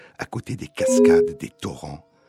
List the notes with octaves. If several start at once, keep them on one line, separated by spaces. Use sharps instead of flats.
C5
B3
G#4